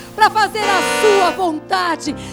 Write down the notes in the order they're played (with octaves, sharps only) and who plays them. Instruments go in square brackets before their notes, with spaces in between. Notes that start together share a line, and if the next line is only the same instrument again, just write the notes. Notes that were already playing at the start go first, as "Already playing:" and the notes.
[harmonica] B3 D4 A#4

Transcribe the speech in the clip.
para fazer a sua vontade.